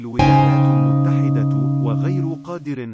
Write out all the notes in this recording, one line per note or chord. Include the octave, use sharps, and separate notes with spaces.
C#3 D#4 C5 G5 G#5